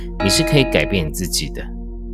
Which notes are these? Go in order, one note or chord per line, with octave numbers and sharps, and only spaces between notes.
E4 D#5 G#5 E6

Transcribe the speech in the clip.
你是可以改变你自己的。